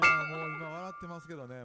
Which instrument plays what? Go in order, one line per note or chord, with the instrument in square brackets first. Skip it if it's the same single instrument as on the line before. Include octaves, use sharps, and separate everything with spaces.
[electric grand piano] D6 F6 C7 C#7 E7